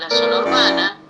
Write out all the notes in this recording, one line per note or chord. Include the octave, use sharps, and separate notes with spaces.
A3 B3 A#4 D5
F#2 E4 D5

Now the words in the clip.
la zona urbana,